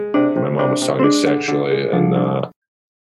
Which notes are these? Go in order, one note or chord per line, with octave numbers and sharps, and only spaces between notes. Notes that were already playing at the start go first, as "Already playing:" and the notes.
Already playing: G#3
C3 D4
C3
C3 D4
C3
C4
G#3 D4
D3
D3
G#3
D3 F3
D3